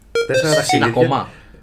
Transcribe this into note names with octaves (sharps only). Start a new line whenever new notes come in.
A#4
C5
D#5
F#5